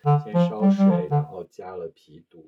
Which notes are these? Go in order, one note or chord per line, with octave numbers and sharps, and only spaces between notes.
D3
F3
G3
G3
F3
D3